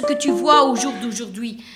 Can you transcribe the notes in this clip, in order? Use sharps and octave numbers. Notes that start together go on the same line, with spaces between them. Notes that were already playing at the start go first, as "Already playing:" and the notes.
D5
F4
A#4
F#5